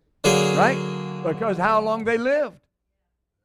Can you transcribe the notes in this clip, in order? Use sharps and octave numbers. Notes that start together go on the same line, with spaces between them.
D3 F#3 A#3 G#4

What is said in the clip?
Right? Because how long they lived.